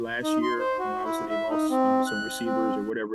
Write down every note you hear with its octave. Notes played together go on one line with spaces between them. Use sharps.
D#4
C6
C5
F#4
E4
E5
D#4
C4
F#6
C4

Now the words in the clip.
last year. Um, obviously, they lost, you know, some receivers or whatever